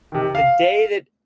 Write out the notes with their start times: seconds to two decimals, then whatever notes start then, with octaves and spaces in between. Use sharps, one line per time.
0.12 C3 D#3
0.35 F5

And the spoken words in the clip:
the day that